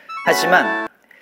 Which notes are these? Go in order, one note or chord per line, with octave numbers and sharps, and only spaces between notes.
E6
C#6
A3 C#4 F#4 B5
A5
F#5
A3 E4 A5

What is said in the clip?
하지만